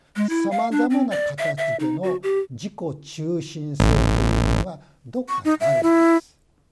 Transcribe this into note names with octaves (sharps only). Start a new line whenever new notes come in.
G#3
E4
F5
D4
C4
D5
E5
E5
D#4
F#4
G4
A1
C#6
D#4
E5
E4